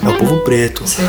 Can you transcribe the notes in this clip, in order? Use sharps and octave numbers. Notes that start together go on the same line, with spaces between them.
G#3
F4
G4
G3
B4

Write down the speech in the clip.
É o povo preto.